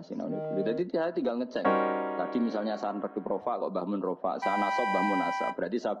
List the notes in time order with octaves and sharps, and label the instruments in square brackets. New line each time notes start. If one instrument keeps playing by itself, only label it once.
[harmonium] D#3
[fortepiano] G3 C#4 D#4 F#4 A#4 C5
[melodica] G5 B5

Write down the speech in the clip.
sinauni dulu. Jadi saya tinggal ngecek. Tadi misalnya saya rekip rofa kok Mbah Mun rofa, saya nasab Mbah Mun nasab. Berarti saya